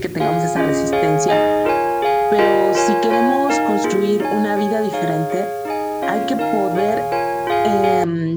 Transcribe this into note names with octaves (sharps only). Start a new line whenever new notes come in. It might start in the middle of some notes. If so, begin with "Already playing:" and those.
F4 G#4 F5 G#5
C#4 F4 G#4 D#5
G#4 C#5 F5 G#5
D#4 G#4 D#5 G#5
F4 A#4 C#5 G#5
G#4 F5 G#5
F4 A#4 D#5 G#5
F4 A#4 C#5 G#5
F4 C#5 G#5
D#4 A#4 F5 G#5
A#3 F4 G#4
D#4 C#5 G#5
G#4 C#5 G#5
D#4 G#4 C#5 F5
G#4 C#5 F5
D#4 G#4 D#5 G#5
C#4 F4 C#5 F5
D#4 A#4 F5 G#5
G#4 C#5 F5 G#5
F4 A#4 C#5 G#5
F4 G#4 F5 G#5
G#4 F5 G#5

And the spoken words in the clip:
que tengamos esa resistencia, pero si queremos construir una vida diferente, hay que poder em,